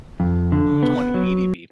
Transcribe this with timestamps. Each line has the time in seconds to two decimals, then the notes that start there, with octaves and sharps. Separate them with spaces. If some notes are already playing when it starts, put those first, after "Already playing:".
0.20 F2
0.52 D3
0.83 B3
1.14 F#3